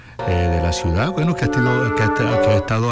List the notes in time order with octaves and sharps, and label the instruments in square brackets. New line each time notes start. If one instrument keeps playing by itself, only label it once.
[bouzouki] F3 F#3 A#3
[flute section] D4 A4
[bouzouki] G#3
G3 C#5 F#5